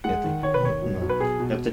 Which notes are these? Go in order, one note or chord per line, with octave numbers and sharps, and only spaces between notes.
G#3 F#5
D#3
D#3 C#5
B4
D#2 C#5
B1
B1
B4
B2 G#4
B2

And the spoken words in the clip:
этой. Но. Это